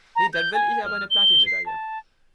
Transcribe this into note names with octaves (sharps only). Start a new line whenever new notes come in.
A#5
G6
G#5
F6
G7
C7
A5